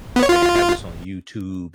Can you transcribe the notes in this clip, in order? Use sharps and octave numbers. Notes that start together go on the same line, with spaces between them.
B3
C#5
F4